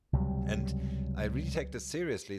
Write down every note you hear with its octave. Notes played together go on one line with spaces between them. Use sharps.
C#2 C3 F#3 G3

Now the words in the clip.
And I really take this seriously.